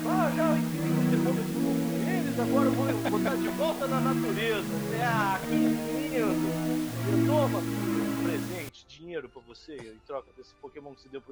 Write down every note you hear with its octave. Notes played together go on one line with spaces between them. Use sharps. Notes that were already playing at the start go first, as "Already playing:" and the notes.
Already playing: E3 A#3 D#4
D#3 F#3 B3 E4
E3 A#3 C#4
A#2 A#3 C#4 E4
F#3 B3 E4
D#3 A#3 E4
C#3 E3 G#3
D#3 A#3 D#4
E3 B3 D#4
A#2 A#3 C#4 E4
A#2 G#3 C#4 E4